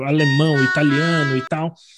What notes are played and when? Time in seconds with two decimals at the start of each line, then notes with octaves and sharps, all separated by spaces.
0.19 A#5
0.55 F#4
0.90 E4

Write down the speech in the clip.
alemão, italiano e tal.